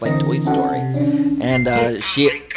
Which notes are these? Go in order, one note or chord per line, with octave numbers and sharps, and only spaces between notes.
D3 E3 C4 A#4 D#5 A#6
C4 C#4 D#4 F#4 A4 F#5
C3
D#3 C#4 D4
G#1 C7
F#2 A3 A#4 A#5